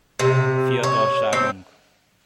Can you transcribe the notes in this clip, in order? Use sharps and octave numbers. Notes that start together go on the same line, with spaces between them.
C3
C#5
C4